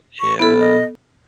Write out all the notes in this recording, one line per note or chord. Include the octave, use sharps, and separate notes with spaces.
C#6
B3 E4 A4
D#5